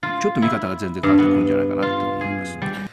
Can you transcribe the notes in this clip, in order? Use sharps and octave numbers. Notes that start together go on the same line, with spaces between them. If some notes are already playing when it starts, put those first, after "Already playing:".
F4
E4
G2
B3
F4
G#4
G3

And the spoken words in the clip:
ちょっと見方が全然変わってくるんじゃないかなと思いますね。